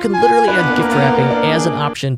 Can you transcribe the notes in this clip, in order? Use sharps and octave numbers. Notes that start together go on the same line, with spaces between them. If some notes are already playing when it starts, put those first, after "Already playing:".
Already playing: F4
G#5
D4 B4
B3
A#3
A#3 A#4
B3
A#3
A#3
D4
G#4